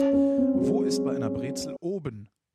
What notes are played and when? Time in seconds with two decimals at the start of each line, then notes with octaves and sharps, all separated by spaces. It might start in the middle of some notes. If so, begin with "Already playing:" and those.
Already playing: C#4
0.13 C#4
0.38 C4
0.54 F#3
0.62 G#3